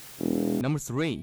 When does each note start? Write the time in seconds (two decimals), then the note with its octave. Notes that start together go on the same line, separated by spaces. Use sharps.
0.19 E1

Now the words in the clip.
Number three.